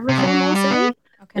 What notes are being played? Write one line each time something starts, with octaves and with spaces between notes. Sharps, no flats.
C3
G3
F#3
G3
B3